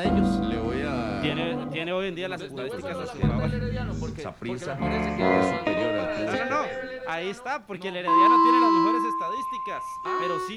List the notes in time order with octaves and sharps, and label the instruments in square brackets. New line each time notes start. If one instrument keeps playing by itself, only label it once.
[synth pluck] G1 D#2 G3 [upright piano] A2 F4 [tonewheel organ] D3 B3
[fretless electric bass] G#1 D3 A3
[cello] D2 F3
[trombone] F#2 [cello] F4 B4
[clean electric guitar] D#4
C4
[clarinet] E4 [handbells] C6
[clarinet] F#4